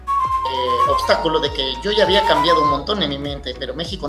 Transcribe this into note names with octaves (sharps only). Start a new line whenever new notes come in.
C#6
C6
C6
A#5
B5
C6
C#6
C6
A#5
A5
A5
A#5
B5
C6